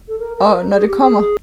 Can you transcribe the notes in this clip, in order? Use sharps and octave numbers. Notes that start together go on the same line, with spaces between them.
A4
A#4
A#4
G#4
G4
G#4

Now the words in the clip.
Og når det kommer